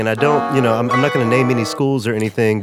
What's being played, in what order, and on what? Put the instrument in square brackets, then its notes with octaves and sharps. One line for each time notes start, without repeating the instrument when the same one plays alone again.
[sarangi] A#3 [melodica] C#4 F#4 G#4
[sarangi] G3 [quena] B4
[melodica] G#4 G#5 [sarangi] F#5 [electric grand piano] C#6 B6
[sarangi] D#3 [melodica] A4 D5 E5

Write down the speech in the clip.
And I don't, you know, I'm, I'm not going to name any schools or anything,